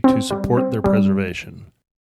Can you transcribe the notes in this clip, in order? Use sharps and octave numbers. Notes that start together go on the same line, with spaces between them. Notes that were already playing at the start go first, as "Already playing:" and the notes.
C4
G3
C4
G3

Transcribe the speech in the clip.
to support their preservation.